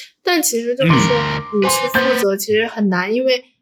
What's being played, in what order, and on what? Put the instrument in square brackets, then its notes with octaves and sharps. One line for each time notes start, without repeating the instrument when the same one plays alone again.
[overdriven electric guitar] D2 A#4 [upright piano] C6 D6
[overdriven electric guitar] B4 G#5 [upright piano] C5 C6
[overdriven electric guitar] A#3 B4 [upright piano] C5 G6 A6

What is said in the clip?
但其实就是说，你去负责其实很难，因为